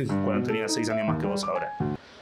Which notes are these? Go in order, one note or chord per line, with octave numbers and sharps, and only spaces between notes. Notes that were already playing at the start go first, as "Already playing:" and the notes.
G2
B2
A4
D#4
E5
D#2
G3
D6
G#5
D2